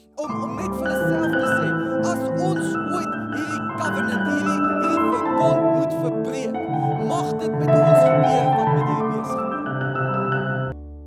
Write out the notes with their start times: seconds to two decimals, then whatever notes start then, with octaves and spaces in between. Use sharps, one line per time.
0.24 D6
0.29 A2 C6
0.44 A2
0.57 G3 D6
0.71 C4
0.86 C4 F#6
1.01 E3
1.14 A2
1.23 G6
1.28 C4 F#6
1.43 A2 E6
1.52 F#6
1.57 E3
1.71 E3
1.85 C4
1.99 A2
2.14 C4
2.28 E3
2.42 E3
2.56 G3 F#6
2.70 A2 E6
2.84 D4
2.94 E6
2.99 A2
3.12 A2 G6
3.27 D4
3.32 F#6
3.42 A2
3.51 E6
3.56 A2
3.69 A2 C6
3.84 G3 F#6
3.98 A2 G6
4.12 G3 F#6
4.26 D4
4.41 G3
4.46 E6
4.56 D4
4.64 E6
4.70 D4
4.83 E4 E6
4.97 A3 C6
5.12 E4 B5
5.25 C4 A5
5.40 D3 E5
5.55 E4
5.68 D3
5.82 E4
5.97 D3
6.12 A3
6.26 C4
6.40 A3
6.53 E4 F#5
6.68 D3
6.73 G5
6.83 D3
6.92 A3 F#5
7.10 D3
7.24 A3
7.39 A3
7.53 D3
7.67 D3 E5
7.82 D3
7.87 E5
7.95 C4
8.06 D3 F#5
8.24 C4 G5
8.38 D3 G5
8.52 A3 A5
8.67 D3 B5
8.81 D3 C6
8.95 A3
9.00 D6
9.09 A3
9.18 D6
9.24 C4
9.30 D6
9.37 G3 E6
9.51 D4 G6
9.66 C3 F#6
9.81 C3 F#6
9.95 C3 E6
10.08 G3
10.14 E6
10.23 C3
10.32 F#6
10.37 C3
10.51 C3